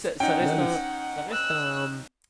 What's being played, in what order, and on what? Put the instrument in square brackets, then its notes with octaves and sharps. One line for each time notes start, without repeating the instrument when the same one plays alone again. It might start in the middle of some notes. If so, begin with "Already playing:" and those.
[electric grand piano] C#4 D#4 [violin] F#5 [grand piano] G5
[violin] E6 F#6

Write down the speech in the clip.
ça, ça reste là, le- un, ça reste un,